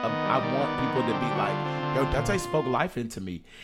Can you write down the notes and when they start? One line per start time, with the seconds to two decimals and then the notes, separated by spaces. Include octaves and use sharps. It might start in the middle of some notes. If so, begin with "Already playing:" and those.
Already playing: B3 D#5
0.08 D#3
0.25 G3
0.33 D#5
0.43 D#3 D5
0.61 B3
0.78 D#3
0.95 C4 A#4
1.09 G4
1.13 D3
1.22 G4
1.31 G3 F#4
1.48 D3 F4
1.65 C4
1.82 D3
2.00 C4
2.17 A#2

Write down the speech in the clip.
Uh, I want people to be like, "Yo, Dontae spoke life into me,"